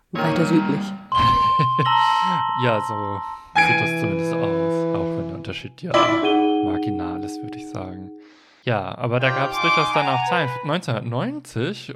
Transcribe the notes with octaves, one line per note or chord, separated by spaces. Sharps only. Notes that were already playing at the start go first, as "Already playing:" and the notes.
A#2 D#3 C#5
E2 G3
C6 G7
A5 A#5 E6 A#6 F#7 G7
E3 G#5 G#6 D7
E4 F4 D5
D#4 G#4 F#5 D#7 G7
D#4 F4 G4 C5 D5 G5
D#4 F4 G#5 C6 D6
F#5 G#5 A#5
B4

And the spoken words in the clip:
weiter südlich. ja, so sieht das zumindest aus. Auch wenn der Unterschied ja Marginales, würde ich sagen. Ja, aber da gab es durchaus dann auch Zahlen für 1990